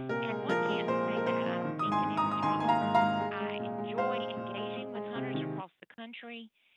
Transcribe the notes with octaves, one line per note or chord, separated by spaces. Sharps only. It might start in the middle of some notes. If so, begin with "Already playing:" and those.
Already playing: C3
A#2 A#4
G#3
F3 A#4
G#3
A#2 C5
G#3
A#4
A#2 C5
F3
D#3
D#6
G#2
G#5 C6
G#2
A#5 D#6
G#2
D#6
D#3 G#5 C6
A#3 G#5
F5 A#5
G#2
F5 A#5
G#2
G#3
G#3
A#2
G#3
G#3 C5 F5
G#3
A#2
G#3
G#3
G#3
C3
D#3